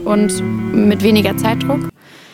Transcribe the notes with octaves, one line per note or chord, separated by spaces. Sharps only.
F#3
A2
F#3
G2
E3
C3
E3